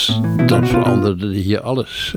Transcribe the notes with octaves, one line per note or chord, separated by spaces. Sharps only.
A2
E3
B2 E4
F4
B2
F#4
B2 F4
B2 F4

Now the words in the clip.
dat veranderde hier alles.